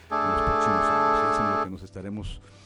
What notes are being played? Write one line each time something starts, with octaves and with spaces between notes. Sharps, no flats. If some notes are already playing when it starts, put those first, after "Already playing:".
A3 D4 G#4 A4